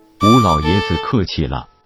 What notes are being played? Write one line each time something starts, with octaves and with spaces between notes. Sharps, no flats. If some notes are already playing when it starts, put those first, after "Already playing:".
D6
A4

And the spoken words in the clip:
吴老爷子客气了，